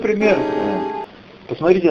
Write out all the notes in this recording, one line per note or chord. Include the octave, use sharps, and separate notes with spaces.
G#3 A3 C#4 D#4 G4 G#4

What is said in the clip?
пример. Посмотрите